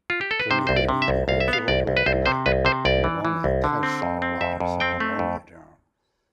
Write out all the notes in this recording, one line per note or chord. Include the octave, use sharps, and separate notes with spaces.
F4
G4
A4
B4
C3 C5
C2 C5
D5
C3
E5
C2
C2 F5
E5
B3
F5
C2 D5
C2
B4
C2 C5
C3 C5
C2 B4
C3 C5
C2 D5
E3
E3
C2
D3
C4
F2
C4
F2 E5
F2
C4 G5
A3
F2